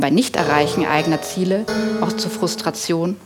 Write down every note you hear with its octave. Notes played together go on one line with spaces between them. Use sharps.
F2 B2 F3 A#3 D#4
D#3
E2 D#4 A#5
G#3 A3 D#4 G#4 B4